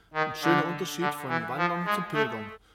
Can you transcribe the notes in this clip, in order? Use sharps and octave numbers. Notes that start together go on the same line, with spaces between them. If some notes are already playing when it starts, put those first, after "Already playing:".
D#3
D3
D3
E3
F3
G#3
A3